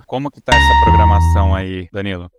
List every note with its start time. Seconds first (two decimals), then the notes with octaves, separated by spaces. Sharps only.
0.52 C#2 A#5
0.87 E2